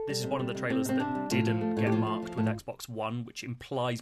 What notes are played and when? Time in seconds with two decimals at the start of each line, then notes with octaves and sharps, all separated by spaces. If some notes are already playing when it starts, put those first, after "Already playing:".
Already playing: A4
0.09 G3
0.24 C3
0.39 G3
0.55 C3
0.70 C3 C4
0.85 C3 C4
1.00 C3 D4
1.15 G3
1.31 A2 F4
1.46 F3
1.61 A3
1.77 A2
1.87 G4
1.92 F3 F4
2.07 A3
2.22 F3
2.37 A2